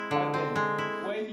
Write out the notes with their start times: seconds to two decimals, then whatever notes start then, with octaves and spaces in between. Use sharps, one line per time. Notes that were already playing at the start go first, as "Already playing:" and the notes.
Already playing: G#3 C4 E4
0.11 D3
0.34 C4
0.56 G#3
0.78 E4